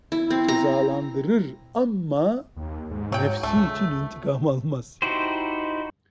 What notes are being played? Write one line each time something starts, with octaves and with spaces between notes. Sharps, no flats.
E4
C4
A#5
D#2
G#2
F#3 G5
C#2 A3
D#4 E4 F#4 G4 C5